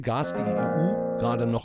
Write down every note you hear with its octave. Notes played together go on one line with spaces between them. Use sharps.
F2
G#2
F3
A#2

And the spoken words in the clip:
Gas die EU gerade noch